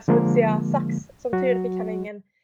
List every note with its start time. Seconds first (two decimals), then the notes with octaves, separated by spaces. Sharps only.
0.08 D3 F3 G#3 A#3
1.33 F#3 F#4